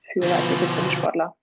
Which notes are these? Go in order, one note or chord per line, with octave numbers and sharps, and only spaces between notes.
D2 B2 E3 F3